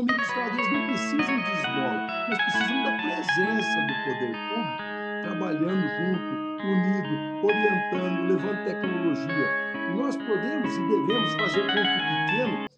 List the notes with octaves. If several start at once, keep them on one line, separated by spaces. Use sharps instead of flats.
D#5
C#5
F#3 B4
C#5
A3 E4
E5
F#3 D#5
C#5
D#5
A3 E4 F#5
F#3 E5
F#5
G#5
A3 E4
F#5
G#5
F#3 A5
G#5
A3 E4
G#5
G#3 A5
D#4
G#3
D#4
G#3
D#4
G#3
D#4
G#3 G#5
C#4 E4
G#3
C#4 E4
G#3 C#5
C#4 E4
G#3
C#4 E4
D#3 D#5
E5
G#3 C#4
F#5
G#5
F#5
D#3 G#5
A5
G#3 C#4